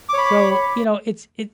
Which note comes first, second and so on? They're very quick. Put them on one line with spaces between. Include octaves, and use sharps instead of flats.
D6 C#5 B5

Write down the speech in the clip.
So you know, it's it.